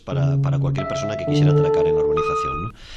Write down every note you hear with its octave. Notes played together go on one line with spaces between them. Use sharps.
C#3
E5
D3
A4
D#6